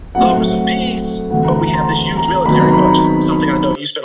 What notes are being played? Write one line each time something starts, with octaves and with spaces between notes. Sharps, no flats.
A2 F#3 A3 C4 F#5
D2 C3 E3 A3 C4 F#5
A#5
A#5
C6
A#5
A#5
C3 D#3 F#3 B3 B5
A#5
B5